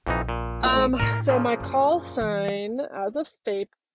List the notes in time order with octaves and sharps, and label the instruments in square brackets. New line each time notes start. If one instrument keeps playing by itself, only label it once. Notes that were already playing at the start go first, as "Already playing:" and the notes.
[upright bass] A#1 [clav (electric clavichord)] F2 E3 D#4
[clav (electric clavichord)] A#2
[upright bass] A2 D4 [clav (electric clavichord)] A#4
[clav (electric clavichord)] A#2 C#3 F3
[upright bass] F#2
E3